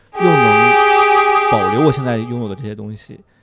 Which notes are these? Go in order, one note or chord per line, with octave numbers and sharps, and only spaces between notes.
G4 G#4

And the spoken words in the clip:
又能保留我现在拥有的这些东西，